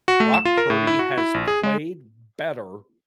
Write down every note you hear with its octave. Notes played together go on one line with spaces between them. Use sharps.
F#4
A3
E7
F4
A#4
A2
E4
F#4
E4
A#1
G#4
G#3